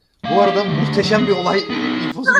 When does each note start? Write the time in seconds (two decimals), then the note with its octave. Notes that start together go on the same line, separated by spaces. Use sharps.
0.24 A3 F5
0.46 G4
0.69 D3 A3
1.03 F#3
1.18 G#4
1.70 B3 D#4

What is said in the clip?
Bu arada muhteşem bir olay e, infosu